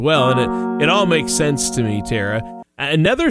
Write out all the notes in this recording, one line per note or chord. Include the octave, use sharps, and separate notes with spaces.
F#3 A#3